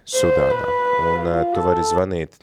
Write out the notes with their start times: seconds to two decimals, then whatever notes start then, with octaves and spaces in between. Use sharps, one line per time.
0.15 C5
0.50 B4
1.19 F4
1.54 A4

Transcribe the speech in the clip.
Sudānā. Un uh, tu vari zvanīt